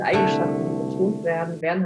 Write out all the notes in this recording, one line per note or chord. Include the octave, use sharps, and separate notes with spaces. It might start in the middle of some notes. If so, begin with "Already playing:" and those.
C2 D3 A3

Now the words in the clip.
Eigenschaften, die betont werden, werden